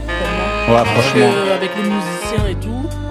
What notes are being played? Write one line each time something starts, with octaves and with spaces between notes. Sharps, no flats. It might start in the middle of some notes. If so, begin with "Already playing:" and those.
F3
G#3
A#3
C#4
G#3
F3
D#3
D#3
C#3
F3
F3
D#3
F3
G#3